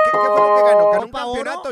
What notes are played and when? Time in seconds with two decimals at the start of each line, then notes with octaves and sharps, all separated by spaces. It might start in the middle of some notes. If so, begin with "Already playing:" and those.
Already playing: D#5
0.13 G#3 C6
0.37 G#3 C6